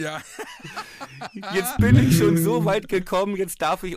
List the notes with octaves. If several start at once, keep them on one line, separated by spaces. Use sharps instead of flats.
G#2
B2
C3
E3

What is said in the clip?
Ja, Jetzt bin ich schon so weit gekommen, jetzt darf ich.